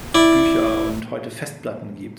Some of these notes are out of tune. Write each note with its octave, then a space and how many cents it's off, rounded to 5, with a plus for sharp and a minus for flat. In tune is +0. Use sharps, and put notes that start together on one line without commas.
E4 +0 D5 +0